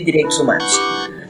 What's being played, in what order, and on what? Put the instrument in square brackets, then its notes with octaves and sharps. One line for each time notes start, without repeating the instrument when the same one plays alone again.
[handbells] D4 E4 B4
[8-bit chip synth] F#5 C#6 G6
[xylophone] G4 D6